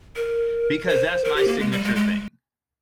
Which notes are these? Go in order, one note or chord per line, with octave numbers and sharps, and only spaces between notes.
A#4
C5
A#4
G4
A#3
G#3
G3
G#3
G#3